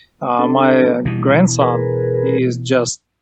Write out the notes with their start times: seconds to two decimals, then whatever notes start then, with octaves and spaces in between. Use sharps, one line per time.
0.39 C4 D4 A4
1.05 B2 E3 G3
1.61 G#4 A#4 B4